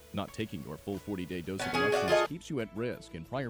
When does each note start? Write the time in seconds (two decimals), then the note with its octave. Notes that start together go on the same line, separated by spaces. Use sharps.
1.59 B3 C#4
1.74 C#4 G#4
1.92 F#4 D5 F5 F#5
2.08 F4 G#4 A4 D#5